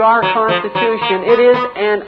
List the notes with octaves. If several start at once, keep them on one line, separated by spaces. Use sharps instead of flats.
F#3
F3
F#3
A#3
B3
B3